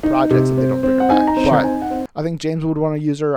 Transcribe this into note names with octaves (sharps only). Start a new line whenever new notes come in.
D#4
C3
C4
C4
F#5
D#4 G#5
A#5
C4
A#5
D#4 G#5
F#5
C4